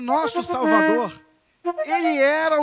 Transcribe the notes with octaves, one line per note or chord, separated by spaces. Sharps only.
F5
A#4
F4
F4
D#4
F4
D#5
G5
F5